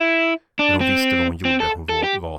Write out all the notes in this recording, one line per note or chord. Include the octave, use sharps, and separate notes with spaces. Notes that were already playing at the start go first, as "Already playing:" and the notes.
Already playing: E4
D4
C4
C4
A4
A4
G4